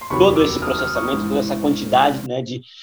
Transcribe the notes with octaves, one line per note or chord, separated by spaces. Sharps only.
C6
F1 D#2 D#3 F#3 B3 B5 C#6
D6 E6
D#6 F6
D#6 F6
C#6 D#6
A1 G#2 E3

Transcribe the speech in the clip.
todo esse processamento, toda essa quantidade né, de